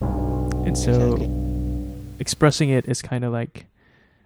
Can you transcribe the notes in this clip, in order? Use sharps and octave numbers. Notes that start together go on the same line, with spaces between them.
B1 G2